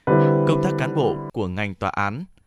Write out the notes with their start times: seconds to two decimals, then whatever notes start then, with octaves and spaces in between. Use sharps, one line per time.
0.07 D3 G3 C4 E4 B4